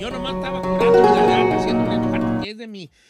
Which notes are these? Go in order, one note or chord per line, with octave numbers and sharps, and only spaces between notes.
F#3
F#3
F#3
F#3
F#3 A#4
A#2 F#4
G#4
A#2 G#4
F#4
F#3
F#3 D#4
A#2
A#2
F#3
A#2